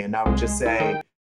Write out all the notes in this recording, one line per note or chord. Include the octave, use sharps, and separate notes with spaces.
C2 G#3
E4
D#3 G5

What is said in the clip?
And I would just say